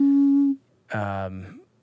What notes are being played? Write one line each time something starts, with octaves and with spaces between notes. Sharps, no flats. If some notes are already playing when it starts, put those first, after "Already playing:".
Already playing: C#4